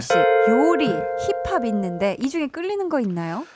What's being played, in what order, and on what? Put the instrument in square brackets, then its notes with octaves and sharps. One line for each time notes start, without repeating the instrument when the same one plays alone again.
[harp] A4 [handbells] A#4 C5 F5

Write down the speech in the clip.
씨. 요리, 힙합 있는데, 이 중에 끌리는 거 있나요?